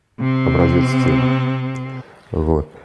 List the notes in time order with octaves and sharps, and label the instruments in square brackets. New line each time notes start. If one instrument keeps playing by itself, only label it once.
[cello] C3 C4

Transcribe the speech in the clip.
образец цели. Вот.